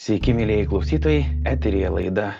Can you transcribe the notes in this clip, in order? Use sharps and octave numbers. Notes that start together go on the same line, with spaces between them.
D2 B2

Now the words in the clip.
Sveiki, mėlyjei klausytojai, eterija laida